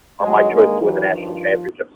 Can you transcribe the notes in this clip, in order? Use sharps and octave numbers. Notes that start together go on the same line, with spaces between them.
G2 D#3 F#3 G#3
G#3 A#3
E3 F#3
F3